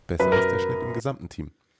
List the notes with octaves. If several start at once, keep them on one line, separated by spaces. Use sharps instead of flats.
F#2 B4
A#4